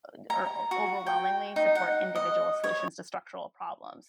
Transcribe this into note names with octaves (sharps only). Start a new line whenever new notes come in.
A#5
F#4
G5
D#4
F#5
D#5
C#5